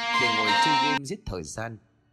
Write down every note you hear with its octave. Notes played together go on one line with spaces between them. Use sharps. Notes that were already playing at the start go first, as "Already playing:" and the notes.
Already playing: A#3
C6
C4 A#5